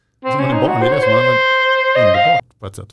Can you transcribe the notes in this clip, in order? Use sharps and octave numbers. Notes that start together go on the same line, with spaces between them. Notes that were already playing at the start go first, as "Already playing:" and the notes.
C4
C#4
D#4
F#4
C5
C#5
C5
D#5
F5